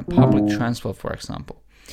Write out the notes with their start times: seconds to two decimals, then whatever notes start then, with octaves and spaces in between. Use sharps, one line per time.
0.08 F3
0.17 C3
0.27 G#2